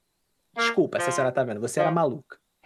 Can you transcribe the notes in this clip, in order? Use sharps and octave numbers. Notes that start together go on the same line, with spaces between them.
A#3
F3
F3